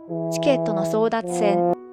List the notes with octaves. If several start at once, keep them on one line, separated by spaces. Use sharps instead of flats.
E3
F3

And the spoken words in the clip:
チケットの争奪戦、